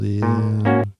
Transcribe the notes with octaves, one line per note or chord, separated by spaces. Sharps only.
A#2
A#3 C#4 F#4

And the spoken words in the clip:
de eh,